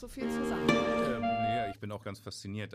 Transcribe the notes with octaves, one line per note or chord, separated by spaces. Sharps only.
D#2 A#3
D5
F5